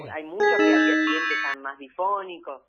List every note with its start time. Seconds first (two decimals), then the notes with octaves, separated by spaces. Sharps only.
0.40 G#4 G#6 B6
0.59 D#4 E6 A6 E7
0.76 G6
1.07 C#6 E6 F7
1.31 C#7